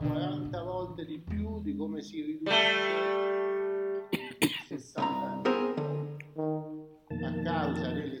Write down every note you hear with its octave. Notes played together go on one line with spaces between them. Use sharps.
B2 D3
A1 D3
E3
E2 G#3
G3 A3
C2 G2 A#5
B3 C4 G#4 A#4 C5
D3
D#3
F2 B2 D#3 A#3 A5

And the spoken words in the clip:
40 volte di più di come si ridusse 60 anni dopo, a causa delle